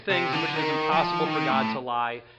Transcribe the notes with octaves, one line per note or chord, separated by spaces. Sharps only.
C3
D3
D#3
F3
D#3
A2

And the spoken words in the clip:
things in which it is impossible for God to lie.